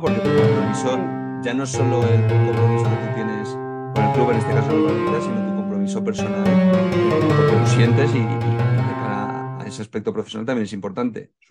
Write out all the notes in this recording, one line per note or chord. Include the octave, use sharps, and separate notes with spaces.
G3
D3
B2
C3
A#2
A2
A#2
A2
A#2
C3
C#3
C#3
C3
C#3
D#3
F3
G3
G3
F#3
F3
F3
D#3
D#3
D3
A#2
B2
A#2
A#2
A#2
B2
C3